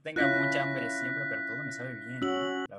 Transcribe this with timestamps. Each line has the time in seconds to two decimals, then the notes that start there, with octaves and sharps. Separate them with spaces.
0.16 C#4 E4 F4 F#6 A#6 B6
2.22 C#4 F#4 E6 F#7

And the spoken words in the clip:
tenga mucha hambre siempre, pero todo me sabe bien, ¿eh? la